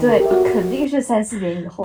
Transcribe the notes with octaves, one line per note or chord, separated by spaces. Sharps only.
A#4
A4
G4
E5
F#4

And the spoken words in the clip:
对，肯定是三四点以后。